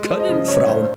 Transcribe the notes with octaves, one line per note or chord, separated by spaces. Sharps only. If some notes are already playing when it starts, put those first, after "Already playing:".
Already playing: G#3
F3
D#5
C#3
G2 C#5
G2 C5